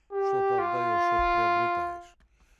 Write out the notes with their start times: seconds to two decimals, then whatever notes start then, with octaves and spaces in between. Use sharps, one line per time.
0.12 G4
0.59 F4